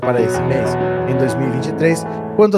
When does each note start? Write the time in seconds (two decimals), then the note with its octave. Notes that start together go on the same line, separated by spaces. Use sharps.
0.02 B2
0.18 F#3
0.34 E2
0.49 C#4
0.65 B2
0.80 F#3
0.96 E2
1.12 C#4
1.28 E3
1.43 A3
1.58 G#2
1.75 C#4
1.90 E3
2.06 A3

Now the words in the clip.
para esse mês. Em 2023, quando